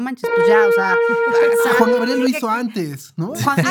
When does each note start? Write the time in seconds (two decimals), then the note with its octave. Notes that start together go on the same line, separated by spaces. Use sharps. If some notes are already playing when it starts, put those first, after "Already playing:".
0.24 A#4
1.69 B4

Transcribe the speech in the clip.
manches, pues ya, o sea. Juan Gabriel lo hizo antes, ¿no?